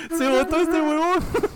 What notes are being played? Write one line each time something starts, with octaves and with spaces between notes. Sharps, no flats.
E4
F#4
D#4
E4
E4
F#4